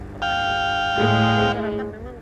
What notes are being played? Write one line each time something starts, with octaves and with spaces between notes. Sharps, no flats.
F5 G5
A2 G#3